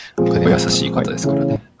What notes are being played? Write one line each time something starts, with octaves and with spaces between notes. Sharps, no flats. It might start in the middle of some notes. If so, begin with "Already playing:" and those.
A#2 F3 G#3 C4
C#3 E3 A3 C#4